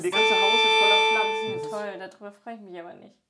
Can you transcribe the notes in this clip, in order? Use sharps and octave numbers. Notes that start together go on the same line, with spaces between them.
A4 D6